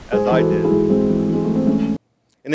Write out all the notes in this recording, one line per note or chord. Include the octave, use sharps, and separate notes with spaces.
G#2 G#4 C5
E3 C5
F#4 A4
G#2
E4 G#4
G#2
G#2 G#3 C4
E3
E3 G#3
E3 A3
C4
G#2 A3 C#4